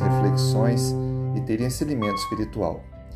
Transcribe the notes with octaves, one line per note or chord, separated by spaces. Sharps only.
C3
C#6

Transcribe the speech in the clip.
reflexões e terem esse alimento espiritual.